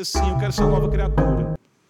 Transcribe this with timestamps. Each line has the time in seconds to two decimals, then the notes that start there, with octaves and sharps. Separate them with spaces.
0.15 C#2 E4 G4
0.35 C3
0.58 E1 D3 G#3
0.90 G#1
1.18 D#3 E3 C4